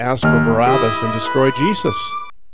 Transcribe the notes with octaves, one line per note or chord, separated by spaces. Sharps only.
D#2 F6
E4 G4 D#5
B4 B5
D6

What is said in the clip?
ask for Barabbas and destroy Jesus.